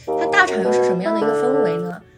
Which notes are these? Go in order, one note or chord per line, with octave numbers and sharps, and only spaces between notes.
D#2
F#2
B2
E4
D3
D3